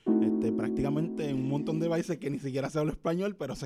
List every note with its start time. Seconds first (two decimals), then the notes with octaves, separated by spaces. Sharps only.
0.06 A3 C4 D#4 E4 F#4